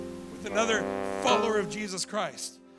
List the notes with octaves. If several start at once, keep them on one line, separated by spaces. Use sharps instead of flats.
G2
G#3 A4